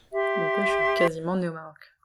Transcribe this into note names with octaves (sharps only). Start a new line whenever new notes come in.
G4 E5 C6